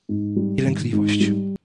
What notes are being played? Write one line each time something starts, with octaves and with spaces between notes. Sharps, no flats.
G#2
G3
G#1
G#2
G3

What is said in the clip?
i lękliwość.